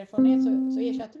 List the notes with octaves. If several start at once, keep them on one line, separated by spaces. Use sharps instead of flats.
C4